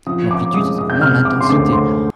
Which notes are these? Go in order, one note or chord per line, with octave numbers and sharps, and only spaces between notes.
F3 D#6
D6
G#3 D#6
D#6
G6
C3 F6
D6
C6
D2 D6
C6